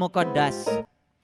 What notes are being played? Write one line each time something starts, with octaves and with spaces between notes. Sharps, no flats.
G#3 B3 C4 E4
G#2 F4 G4 G5
A2 G#3 A#4 C#5 D#5 A#5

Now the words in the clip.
Muqaddas.